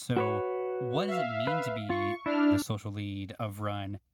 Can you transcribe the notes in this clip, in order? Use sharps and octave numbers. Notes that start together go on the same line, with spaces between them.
F#4 B4 C#5
E5 F5
B4
F4 C#6
D4 E4 F6